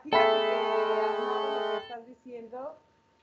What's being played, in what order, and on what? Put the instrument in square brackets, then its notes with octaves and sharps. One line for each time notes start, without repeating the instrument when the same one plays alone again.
[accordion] G#3 A3 [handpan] B3 E5 [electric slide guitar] A4 [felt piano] G5 B5 B6